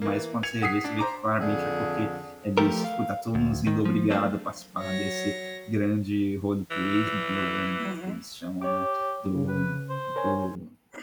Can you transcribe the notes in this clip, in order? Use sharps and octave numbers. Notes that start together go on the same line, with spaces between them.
E3 A#3
G#6 C#7 F7
F#5 D#6 B6 C7
D4
C5 A#5 D6
F2 D3 G#4
F3 A3 G4 A4 A#4
F5
D2
D#3
F3
F#3 A3 A#3 C4 D4 F4
F#3 C#5 A#6
E3
G4 C#5 D6
C#3
B4
C5
A#4 C#5 G#5